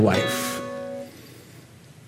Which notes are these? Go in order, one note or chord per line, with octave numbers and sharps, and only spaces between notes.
B3 C#5